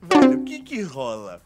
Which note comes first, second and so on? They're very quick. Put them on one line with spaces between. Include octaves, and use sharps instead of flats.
F#4 D4 F4 C4